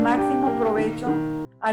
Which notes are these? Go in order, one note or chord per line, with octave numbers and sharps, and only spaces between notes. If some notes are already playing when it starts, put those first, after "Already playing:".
Already playing: A#3 D4
G4
A#3
D#3
D#3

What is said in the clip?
máximo provecho a